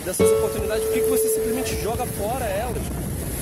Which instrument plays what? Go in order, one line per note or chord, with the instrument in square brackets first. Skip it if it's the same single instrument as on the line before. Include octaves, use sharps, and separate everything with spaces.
[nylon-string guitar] A4 C#5